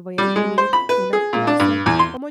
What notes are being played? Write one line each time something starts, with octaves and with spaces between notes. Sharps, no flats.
G3
G#3
C5
B5
B4
G#4
A#2
D4
G2
E2
C6